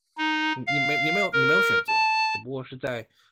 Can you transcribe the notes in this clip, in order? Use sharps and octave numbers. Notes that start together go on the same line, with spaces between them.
D#4
F5
A#4
A5